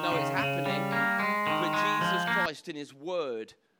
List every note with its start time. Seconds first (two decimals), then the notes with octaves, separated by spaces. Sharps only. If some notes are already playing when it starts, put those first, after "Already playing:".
Already playing: D#3
0.12 C#3
0.38 C#3
0.66 G3
0.92 A#3
1.19 G#3
1.47 D#3
1.74 G#3
2.01 F3
2.27 A#3